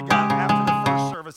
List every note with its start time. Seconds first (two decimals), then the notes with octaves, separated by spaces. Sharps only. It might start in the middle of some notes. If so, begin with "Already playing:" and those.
Already playing: C#3
0.10 G#3 G4
0.30 C#3
0.49 G#3
0.67 G#3
0.86 C#3